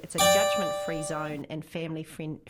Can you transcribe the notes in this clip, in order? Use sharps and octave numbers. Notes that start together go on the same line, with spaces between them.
D5 G5 D6